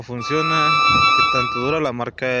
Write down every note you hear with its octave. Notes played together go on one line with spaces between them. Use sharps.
D6 E6